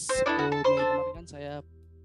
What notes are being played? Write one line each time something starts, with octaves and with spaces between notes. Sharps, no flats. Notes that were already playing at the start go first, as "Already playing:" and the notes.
C4 C5
B3 D4 E4 A4 D5
F#4 F#5
A4 A5
C5 C6
D4 A4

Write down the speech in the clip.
10 Mei kemarin kan saya